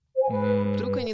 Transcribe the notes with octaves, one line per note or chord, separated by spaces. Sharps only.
C5
G#5
B4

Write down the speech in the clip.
м, Вдруг они